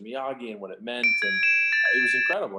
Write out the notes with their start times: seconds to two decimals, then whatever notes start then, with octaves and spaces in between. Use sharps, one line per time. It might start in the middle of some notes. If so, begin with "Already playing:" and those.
1.04 D7
1.22 G#6
1.43 E7
1.72 A6
1.85 G#6